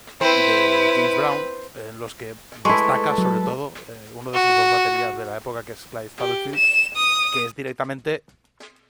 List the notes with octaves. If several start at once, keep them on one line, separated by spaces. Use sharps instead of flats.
C4 E4 B4
G#3 A3 E4 A4 B4 C#6
F#3
F#4
G4
E7
D#6